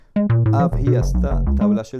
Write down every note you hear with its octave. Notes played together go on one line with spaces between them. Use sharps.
G#3
A#2
A2
F3
D#1
B2
F#1
B1
F#1
C#2
G#3